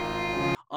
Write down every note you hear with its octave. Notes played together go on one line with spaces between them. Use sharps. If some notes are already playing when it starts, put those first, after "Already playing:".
Already playing: G#1 D#4 F4
C#3 F3